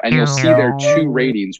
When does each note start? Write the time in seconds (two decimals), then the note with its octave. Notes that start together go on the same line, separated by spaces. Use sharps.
0.11 D#3
0.20 D3
0.29 C#3
0.37 C3
0.45 B2 D#5
0.71 C#3
0.83 D5
0.91 D#3
0.96 D3